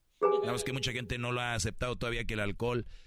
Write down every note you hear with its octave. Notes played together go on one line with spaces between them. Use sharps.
G4 G#4 B4 G#5